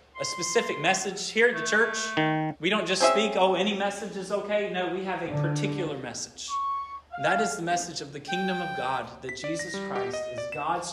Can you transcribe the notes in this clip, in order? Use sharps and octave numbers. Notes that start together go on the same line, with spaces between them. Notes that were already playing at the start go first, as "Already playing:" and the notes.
C6
A3
D#3
C4 C#4 G#4 E5
D3
C#6
F5
G5
B6
D5
A#6
G3
G4
D#5
D5
E7